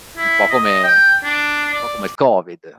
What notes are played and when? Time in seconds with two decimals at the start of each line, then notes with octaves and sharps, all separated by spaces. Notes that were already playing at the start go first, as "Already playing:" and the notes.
0.17 E4
0.50 D#5
0.83 G5
1.24 D4
1.74 D5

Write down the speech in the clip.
un po' come, un po come il Covid.